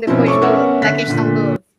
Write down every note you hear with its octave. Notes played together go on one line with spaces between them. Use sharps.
B2 F3 C4 C#4 E4
A4 C#5 C#6 D6
B3 C#4 A#4 C#5 E5 F#5
D3 F#6 B6
A#2 D3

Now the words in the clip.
depois do, da questão do,